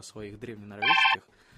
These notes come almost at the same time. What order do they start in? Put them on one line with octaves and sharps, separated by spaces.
G5 C6 A5